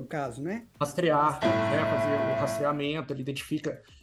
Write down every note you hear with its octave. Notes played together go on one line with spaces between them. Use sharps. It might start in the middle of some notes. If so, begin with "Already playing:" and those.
G1 A2 E5